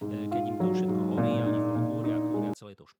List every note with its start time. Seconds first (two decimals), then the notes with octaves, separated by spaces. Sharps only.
0.01 G#2
0.31 F4
0.60 F#3
0.88 G#2
1.18 A#2
1.46 D#4
1.76 A#2
2.04 D#4
2.34 G#3